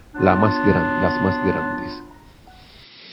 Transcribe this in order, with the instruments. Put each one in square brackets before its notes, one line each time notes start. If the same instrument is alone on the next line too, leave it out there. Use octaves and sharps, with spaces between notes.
[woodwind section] F#3 B3 D4 F4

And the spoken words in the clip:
más las más grandes.